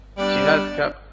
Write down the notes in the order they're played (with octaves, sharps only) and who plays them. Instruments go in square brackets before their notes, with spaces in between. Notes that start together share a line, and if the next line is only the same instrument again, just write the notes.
[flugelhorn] G3 [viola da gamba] B3 D4 D5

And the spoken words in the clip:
jihaadka